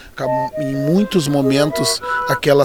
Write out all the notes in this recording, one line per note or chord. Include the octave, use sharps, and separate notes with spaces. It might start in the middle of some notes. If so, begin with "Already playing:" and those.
D#5 A5
D#5
C5
G#4 D#5
F#4 A#4 E5 B5
B4 B5 E6 F#6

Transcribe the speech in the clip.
acaba em muitos momentos aquela